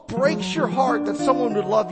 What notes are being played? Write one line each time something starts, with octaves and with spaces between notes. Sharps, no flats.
F#3
F#2 F3 G#3
F#3
D#3 F3 G#3
F#3 A#3
F#2 A#3 D4
D#3 D4 F4
D2 D#4 F#4